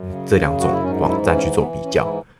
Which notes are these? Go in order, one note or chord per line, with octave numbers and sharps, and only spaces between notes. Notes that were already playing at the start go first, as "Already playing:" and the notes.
Already playing: F#2
C#3
F#2
F#4
E4
G#2 C#4
E4
E3
C#4
E3 B3
C#4
G#2
E4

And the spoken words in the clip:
这两种网站去做比较